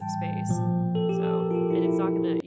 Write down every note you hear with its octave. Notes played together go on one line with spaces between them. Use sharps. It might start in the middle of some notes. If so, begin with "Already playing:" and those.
Already playing: A2 E3 G3 G5 A5
A#2 F3
A4
G4
A4
A#4
F4
G4
E4
F4
E4